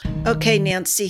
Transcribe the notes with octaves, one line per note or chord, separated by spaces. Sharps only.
D#3